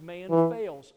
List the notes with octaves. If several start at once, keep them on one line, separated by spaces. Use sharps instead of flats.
E3